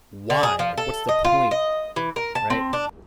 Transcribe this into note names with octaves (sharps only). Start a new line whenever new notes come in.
D3
G#4
F3
A4
D#5
F4
D#5
E3
A#4
A5
C4
D4